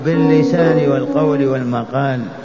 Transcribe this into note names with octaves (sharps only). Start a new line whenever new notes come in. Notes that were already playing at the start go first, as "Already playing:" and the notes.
B3 C#4 A#4 F#5
D4 F#4 A#4 B4
C#4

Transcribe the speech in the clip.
باللسان والقول والمقال